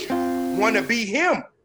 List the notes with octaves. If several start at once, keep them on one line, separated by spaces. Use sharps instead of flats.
C4 F4